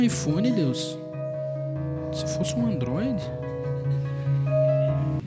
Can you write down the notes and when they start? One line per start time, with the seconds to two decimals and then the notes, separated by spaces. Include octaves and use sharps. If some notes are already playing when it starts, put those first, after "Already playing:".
Already playing: C#3 E3 F#4 A4
0.09 E2
0.30 D#4 A4
0.50 G#3 B4
0.71 G#3
0.93 G#3
1.13 C#3 D#5
1.33 C#3
1.55 D#4
1.75 E2
1.96 C#2 A4
2.17 G#3 G#4
2.39 C#4
2.59 B2
2.81 C#2
3.00 C#4
3.21 B2 A4
3.42 C#4 B4
3.64 C#3
3.84 C#3
4.05 C#4
4.26 C#3
4.46 C#4 D#5
4.68 G#3 E5
4.88 D#2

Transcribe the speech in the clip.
iPhone, Deus. Se fosse um Android.